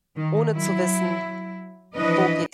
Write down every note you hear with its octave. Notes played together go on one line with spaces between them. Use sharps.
D#3
F#3 E4
E3 F3 D4 B4 D#5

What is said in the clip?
ohne zu wissen, wo geht